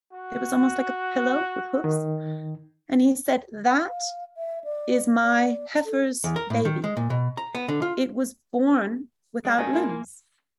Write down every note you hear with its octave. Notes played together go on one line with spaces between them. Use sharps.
F#4
D#3
F5
E5
D5
D5
A4
E2
A#4
A2
D#3
G#3
A#2
B2
A#5
B3
D3
F4
G#3 D5 G5
D#3 G#3 C#4 A4 G#5
A#2 E4 A#4
A#3